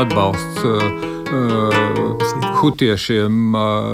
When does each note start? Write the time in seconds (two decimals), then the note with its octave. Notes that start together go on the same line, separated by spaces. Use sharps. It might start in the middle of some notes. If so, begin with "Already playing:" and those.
Already playing: E4 A#4 C5
0.10 E3
0.33 C#4
0.56 G#3
0.80 E4
1.02 E3
1.26 C#4
1.49 G#3
1.71 D4 A4 B4
1.96 A#2
2.20 A#3
2.42 G3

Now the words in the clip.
atbalsts uh, hutiešiem